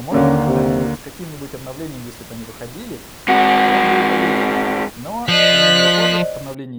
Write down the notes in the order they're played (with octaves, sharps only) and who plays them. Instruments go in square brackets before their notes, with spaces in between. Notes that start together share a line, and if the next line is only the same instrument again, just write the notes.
[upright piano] D#2 D3 A#3 [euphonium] C#4
[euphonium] C3
[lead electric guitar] G#2 F#4
[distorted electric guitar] F3 [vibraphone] C5 D5 D#5 [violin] F#6 B6